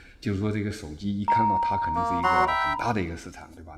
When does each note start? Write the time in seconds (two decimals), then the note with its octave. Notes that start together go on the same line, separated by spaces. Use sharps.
1.28 A#5
1.95 A#3
2.24 F#3 F#4 B5 C6
2.48 E5 G5 B5